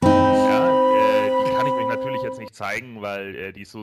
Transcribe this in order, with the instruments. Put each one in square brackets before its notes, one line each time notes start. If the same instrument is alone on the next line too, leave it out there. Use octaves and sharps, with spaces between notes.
[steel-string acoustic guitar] C4 D#4 [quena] B5